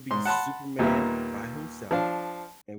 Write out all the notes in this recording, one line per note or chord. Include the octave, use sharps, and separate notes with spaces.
G#2 C6
F#5 A5 B5 C6
D#2 A#2 G3 A#3 B3 E5
F3 D4 F5